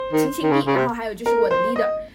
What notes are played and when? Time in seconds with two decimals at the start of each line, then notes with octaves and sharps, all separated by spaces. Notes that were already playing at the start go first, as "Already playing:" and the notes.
Already playing: C5
0.13 D#3
0.43 D#3
0.51 C#3
0.67 C#3
0.76 C3
1.26 A#4
1.51 C5
1.76 D#5